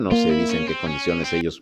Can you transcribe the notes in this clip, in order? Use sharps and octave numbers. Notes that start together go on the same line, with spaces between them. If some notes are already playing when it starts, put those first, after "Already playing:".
A#3 F4
E4
C#4
C4
C#4
C4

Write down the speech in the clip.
No se dice en qué condiciones ellos